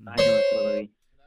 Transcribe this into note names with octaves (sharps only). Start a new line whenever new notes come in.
C5 C#5 C6